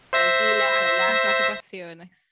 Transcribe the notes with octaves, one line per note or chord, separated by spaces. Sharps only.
C5 E5 A#6